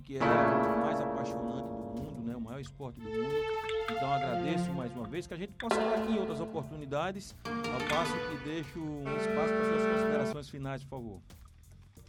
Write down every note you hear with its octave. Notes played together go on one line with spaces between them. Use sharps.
A#2 C#3 A3 E4
A4
F5
F3
A3
A#3
A#4
A4
B3
B4
G3 A3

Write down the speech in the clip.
que é o mais apaixonante do mundo, né, o maior esporte do mundo. Então agradeço mais uma vez que a gente possa estar aqui em outras oportunidades, ao passo que deixo um espaço para suas considerações finais, por favor.